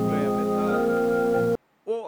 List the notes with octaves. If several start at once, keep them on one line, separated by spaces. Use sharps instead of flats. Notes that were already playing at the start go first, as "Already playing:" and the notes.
Already playing: A#2 F3 G#3 C4 G#4
A#3 A#4